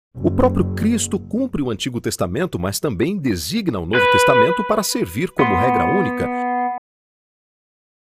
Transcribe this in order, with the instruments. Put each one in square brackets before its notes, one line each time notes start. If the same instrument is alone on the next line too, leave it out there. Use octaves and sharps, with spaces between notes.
[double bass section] F#1
[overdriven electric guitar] B4
[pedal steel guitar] B3 C6